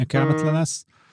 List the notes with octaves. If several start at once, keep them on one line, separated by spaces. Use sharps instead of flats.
D#3